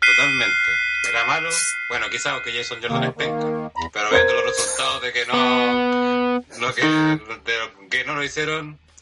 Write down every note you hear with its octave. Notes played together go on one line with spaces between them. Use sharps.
F6 F#6 B6 C7 D#7 G7
C3 D#3 A#3
D#3 A#3
E2 A#5 B5
A#4 C5 G#6
B3
D#3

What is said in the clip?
Totalmente. ¿Era malo? Bueno, quizás porque Jason Jordan es penca. Pero viendo los resultados de que no lo que, de que no lo hicieron,